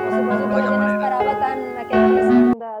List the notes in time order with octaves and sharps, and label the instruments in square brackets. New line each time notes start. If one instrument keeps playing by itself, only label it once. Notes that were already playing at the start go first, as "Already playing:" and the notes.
Already playing: [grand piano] F#4 G#4
[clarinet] A3
G#3
G#3
[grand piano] G#4
[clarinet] A3 [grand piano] F#4
[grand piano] F#4
[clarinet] B3